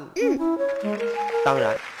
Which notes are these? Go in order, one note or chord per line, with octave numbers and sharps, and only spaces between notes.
C#4
E4
C#5
G#3
A#4
G#5
A#4
C#5